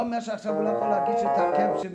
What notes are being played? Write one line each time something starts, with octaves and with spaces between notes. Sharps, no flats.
D#3
A#2
C#3
A#3
C#3
F3
D3
D#2